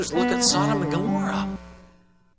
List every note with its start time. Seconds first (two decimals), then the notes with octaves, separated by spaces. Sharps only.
0.13 B3
0.49 D3
1.03 G3